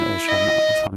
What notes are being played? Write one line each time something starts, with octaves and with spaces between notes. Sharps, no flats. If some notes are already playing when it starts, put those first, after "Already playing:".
Already playing: E4
D#5